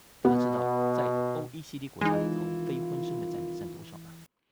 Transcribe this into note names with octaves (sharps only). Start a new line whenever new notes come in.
B2 B3
C2 D#3 E3 G#3 D#4 F4